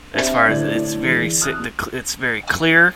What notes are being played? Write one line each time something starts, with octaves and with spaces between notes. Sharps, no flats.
C4 D4 G4 E5
A2 D3 D5 G#6 F#7
E3 G#3
D#6 F6 F#6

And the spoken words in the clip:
As far as it's very si- the cl- it's very clear.